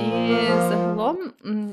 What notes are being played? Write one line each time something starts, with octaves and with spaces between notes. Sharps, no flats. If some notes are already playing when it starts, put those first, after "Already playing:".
Already playing: A#2
F3
A#3
F3